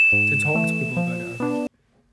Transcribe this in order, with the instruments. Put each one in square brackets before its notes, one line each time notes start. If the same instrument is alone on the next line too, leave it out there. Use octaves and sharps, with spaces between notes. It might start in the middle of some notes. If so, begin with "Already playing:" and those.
Already playing: [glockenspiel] E7
[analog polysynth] G#2
E3 A3
F3
B3 D4